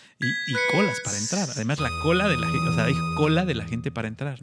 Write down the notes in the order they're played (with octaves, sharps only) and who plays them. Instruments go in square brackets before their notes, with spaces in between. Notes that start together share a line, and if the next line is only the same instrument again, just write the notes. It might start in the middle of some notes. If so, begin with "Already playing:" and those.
[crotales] G#6 B6
[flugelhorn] B4 [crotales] F#6 B6 C#7
[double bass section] E2 [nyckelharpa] D#6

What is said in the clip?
y, colas para entrar. Además, la cola de la gente, o sea, hay cola de la gente para entrar,